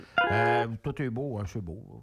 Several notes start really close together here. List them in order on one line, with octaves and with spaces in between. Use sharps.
F5 B4 F4 G#4